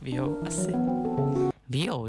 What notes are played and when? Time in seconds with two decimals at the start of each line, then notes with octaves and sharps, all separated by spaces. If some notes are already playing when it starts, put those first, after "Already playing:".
0.12 D4
0.27 A#4
0.42 E3
0.58 F#3
0.74 B3
0.87 C4
1.05 A4
1.17 C#3
1.36 F#4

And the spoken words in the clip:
víjou asi. Víjou,